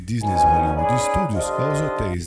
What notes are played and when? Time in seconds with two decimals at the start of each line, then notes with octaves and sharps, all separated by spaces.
0.22 F2 B2 C#4 D#4 G#5
0.74 C#4 D#4 G#4 B4 D5
1.34 D3 D4 F4 G4 C5 D#5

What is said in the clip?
Disney's Hollywood Studios aos hotéis